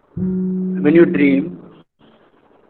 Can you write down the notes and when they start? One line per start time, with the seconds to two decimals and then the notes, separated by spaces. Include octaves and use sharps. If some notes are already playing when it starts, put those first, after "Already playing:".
0.17 D#3 F#3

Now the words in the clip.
when you dream,